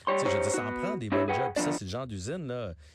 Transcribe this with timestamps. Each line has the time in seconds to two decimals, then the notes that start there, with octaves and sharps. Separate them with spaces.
0.07 G3 C#5 C6
0.25 D#4 G4 C5 C#5
0.54 B3 F#4
1.12 D4 E4 G4 C#5
1.28 G#4 B4 F#5 G5
1.56 F3 A#3 B3 D4 D5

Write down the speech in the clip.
sais, je veux dire, ça en prend des bonnes jobs. Puis ça, c'est le genre d'usine là.